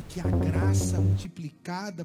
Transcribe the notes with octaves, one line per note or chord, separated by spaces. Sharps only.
F#2
F2
F#2
F#2
G2
F#2
G2